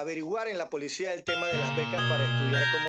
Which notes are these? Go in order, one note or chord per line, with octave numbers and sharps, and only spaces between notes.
F5 F6 E7
A#2 C#3
B2 D#6 G#6 G7
A#4 G6 G#6 A#6